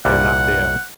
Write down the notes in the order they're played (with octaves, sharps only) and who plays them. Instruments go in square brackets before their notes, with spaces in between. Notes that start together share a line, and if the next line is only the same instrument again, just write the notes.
[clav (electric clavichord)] C2 A#2 G3 [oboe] F#5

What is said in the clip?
äh, nach der